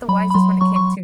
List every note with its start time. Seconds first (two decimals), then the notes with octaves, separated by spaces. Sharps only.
0.08 F#3 B5
0.30 B5
0.34 F#3 C6
0.61 F#3 C#6
0.76 C#6